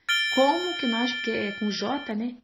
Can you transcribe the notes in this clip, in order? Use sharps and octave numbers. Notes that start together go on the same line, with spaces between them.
F6 A6 D7 G7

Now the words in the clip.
Como que nós, porque é com J, né?